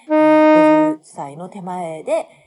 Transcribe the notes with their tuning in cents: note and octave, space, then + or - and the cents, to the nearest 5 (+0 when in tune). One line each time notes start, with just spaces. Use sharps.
D#4 -15